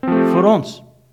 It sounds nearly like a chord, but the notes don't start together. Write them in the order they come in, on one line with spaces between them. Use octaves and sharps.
C4 F3 A3 G4